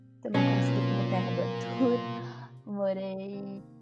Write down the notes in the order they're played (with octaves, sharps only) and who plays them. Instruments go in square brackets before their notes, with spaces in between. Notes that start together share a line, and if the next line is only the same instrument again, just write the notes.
[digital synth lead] B2 [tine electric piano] F#3 [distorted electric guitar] A#3 F4 [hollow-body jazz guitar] C#4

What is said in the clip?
também conhecida como Terra do Arthur. Morei,